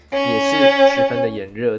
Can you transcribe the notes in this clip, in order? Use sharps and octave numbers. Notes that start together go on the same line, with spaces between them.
C#4